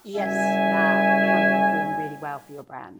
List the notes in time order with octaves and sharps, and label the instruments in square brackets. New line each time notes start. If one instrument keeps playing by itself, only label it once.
[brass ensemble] F#1 G3 F#4 E5 G#5